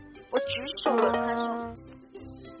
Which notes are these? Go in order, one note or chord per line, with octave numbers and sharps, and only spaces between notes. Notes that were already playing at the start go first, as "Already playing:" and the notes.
C#5
A#3 B3 F#4 G#5
A3 B4
D#5 F#5